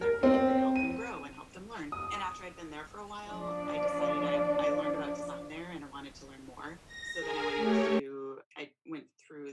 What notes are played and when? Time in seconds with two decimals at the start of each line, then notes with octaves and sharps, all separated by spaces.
0.01 A#4
0.23 C4
0.76 D#7
1.92 D#6
3.28 F3 D4 D5
6.86 A#6
7.18 G#4 A#4 G#5
7.56 A3 G4 C#5